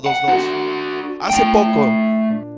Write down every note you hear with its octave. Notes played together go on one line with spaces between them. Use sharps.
F#5
D4 F#4
A3 G5